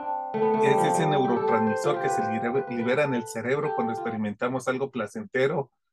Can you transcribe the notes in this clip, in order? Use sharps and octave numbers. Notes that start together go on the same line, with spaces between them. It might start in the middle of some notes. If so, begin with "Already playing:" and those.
Already playing: C4 D4
A3
B3
A3
G3
F3
G3
G4
A4
C5
C5
F4
G4
B4
C5
B4
B4
B4
A4
A4
G4
F4